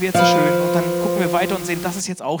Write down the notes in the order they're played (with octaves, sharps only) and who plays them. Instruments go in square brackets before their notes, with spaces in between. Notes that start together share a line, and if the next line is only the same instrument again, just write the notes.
[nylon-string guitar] F3 [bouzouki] B4 F5 [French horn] C5